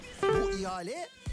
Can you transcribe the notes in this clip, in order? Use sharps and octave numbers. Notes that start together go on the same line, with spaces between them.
G4
A4
G4